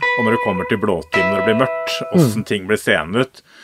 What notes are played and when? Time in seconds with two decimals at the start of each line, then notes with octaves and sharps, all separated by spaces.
0.02 B4
1.14 B4 E5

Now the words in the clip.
og når det kommer til blåtime når det blir mørkt, åssen mm. ting blir seende ut.